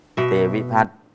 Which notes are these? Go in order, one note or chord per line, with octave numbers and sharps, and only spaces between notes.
B2 E5